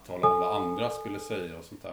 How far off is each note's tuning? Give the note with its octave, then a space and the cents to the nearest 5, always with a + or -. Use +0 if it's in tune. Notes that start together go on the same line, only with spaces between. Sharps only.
A4 +0 G#5 +5 D#6 -25